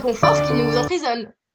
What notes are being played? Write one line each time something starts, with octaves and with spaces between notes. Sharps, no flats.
D2 D5 D6
D3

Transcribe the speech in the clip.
confort qui nous emprisonne.